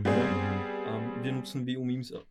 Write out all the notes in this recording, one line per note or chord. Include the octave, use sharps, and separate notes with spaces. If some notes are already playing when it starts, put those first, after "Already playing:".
G3 B3 C4 G#4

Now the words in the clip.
Mhm, Ja. mhm, Ähm, wir nutzen WU-Memes